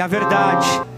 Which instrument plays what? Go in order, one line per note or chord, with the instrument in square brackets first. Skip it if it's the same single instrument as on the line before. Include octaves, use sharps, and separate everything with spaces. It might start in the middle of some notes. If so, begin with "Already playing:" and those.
[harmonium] C#3 F3 C4 G4 C5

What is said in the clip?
a verdade,